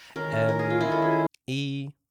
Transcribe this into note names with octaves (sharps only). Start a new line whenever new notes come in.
D#3 G#3 C#4 A#4
A#4
G#4
F4
D#3 G#3 C#4 E4
A4
G#4